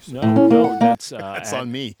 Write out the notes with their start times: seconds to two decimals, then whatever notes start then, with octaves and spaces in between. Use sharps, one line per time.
0.22 A2
0.36 C#4
0.50 A#3
0.64 F#5
0.81 A#3